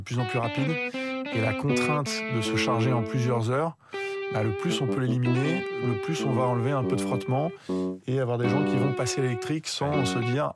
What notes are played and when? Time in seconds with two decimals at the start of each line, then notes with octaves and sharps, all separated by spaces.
0.19 F#4
0.44 D4
0.58 C4
0.69 B3
0.94 C4
1.26 D4
1.32 C4
1.69 B2 B3
2.06 A3
2.45 A2
3.94 G4
4.69 A2
4.88 G2
5.07 A2
5.26 B2 E4
5.35 F#4
5.44 C3 G4
5.82 B2
6.19 A2
6.83 F#2
6.94 G2
7.68 F#2
8.43 G2 F#4
9.93 F#2 F#4
10.22 F#4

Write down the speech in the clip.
plus en plus rapides et la contrainte de se charger en plusieurs heures, bah, le plus on peut l'éliminer, le plus on va enlever un peu de frottement et avoir des gens qui vont passer l'électrique sans se dire